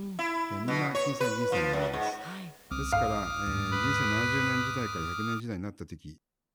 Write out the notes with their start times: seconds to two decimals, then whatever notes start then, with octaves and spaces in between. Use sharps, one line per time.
0.19 E4
0.68 B2
0.95 C#5
1.20 B4
1.52 F3
1.73 F#2
1.93 G#2
2.71 C2 C4 D6 D#6 F6
2.92 B1 G2 F5
3.47 D#2 G#2
3.72 B4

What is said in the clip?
うん。えみんな金さん銀さんになります。はい。ですから、えー人生70年時代から100年時代になった時、